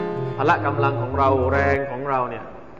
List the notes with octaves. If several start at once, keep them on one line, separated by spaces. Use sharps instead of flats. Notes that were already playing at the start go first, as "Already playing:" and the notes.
Already playing: F3 G#3
C3
A#2
G#2
A#2
A#2
F2
G2
F2
G#3 C4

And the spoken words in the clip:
พละกำลังของเราแรงของเราเนี่ย